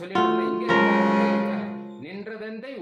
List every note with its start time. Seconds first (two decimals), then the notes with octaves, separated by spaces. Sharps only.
0.15 A3 F4 F#4
0.69 C#3 F3 F#3 G#3 A#4